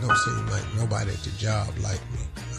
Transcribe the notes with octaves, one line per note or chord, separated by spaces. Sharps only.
D#6 F#6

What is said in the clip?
don't seem like nobody at the job like me." I